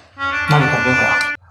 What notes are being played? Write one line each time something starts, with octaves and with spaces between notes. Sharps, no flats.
C#4
D4
C#4
D4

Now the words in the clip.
那是肯定的呀。